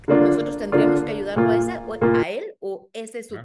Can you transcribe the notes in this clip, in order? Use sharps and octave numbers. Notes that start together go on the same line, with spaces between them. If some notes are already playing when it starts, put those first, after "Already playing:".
D3 A#3 D4 F4
D3 A#3 D4 F4
A#2 A#3 F4
A#2 A#3 F4